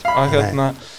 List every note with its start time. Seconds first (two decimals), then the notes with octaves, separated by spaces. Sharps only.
0.05 F5 B5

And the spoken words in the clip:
Og hérna,